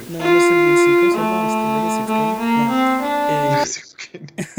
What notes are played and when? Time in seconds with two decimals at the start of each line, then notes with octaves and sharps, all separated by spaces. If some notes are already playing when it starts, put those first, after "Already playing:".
0.20 F4
1.14 A3
2.07 A3
2.39 A#3
2.69 C4
3.01 D4